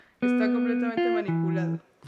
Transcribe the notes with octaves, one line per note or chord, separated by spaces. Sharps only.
B3
F4
E3